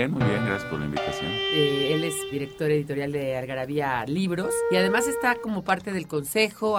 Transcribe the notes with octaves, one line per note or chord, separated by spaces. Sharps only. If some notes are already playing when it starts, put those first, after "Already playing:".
B2 D4
G4 D5 F5
A#4